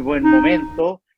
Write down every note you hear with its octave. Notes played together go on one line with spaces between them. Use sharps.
D#4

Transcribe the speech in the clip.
buen momento.